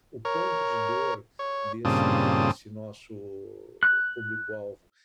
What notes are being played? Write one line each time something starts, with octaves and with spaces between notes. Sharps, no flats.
A#4 C#5
C#5
G2 A#2 C#3 C4 A5 D#6
F#6